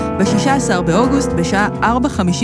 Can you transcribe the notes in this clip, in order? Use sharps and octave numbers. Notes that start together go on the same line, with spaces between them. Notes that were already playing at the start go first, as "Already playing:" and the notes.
Already playing: C#3 E3 G3 A3 B3 C#4 D4
C#3 F3 G#3 B3
A#3
C#3 F3 G#3 C4
B3
A#3
B3
C#3 F#3 A3
C#3